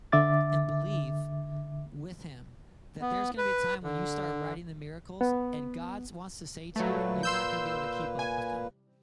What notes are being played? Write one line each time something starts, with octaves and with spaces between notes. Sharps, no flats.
D3 E5 D6 A6
B3
B4
D3
B3
A#2 F#3 A3 A#3 B4
C6 E6 G6
G#5